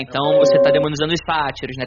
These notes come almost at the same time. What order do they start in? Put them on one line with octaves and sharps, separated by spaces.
C#5 F#4 D5 G4 C4